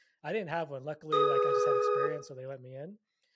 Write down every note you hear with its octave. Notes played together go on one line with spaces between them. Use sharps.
G#4 B4 D#6